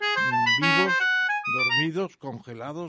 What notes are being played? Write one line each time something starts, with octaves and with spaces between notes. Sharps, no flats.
G#4
C5
A5
B5
C#4
C5
F#5
G#5
D#6
D6
A#5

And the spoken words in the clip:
mm, vivos, dormidos, congelados.